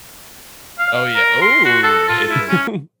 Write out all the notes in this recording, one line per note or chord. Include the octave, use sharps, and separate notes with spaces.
F5
A#4
C6
F#4
A4
F4
E4
C#4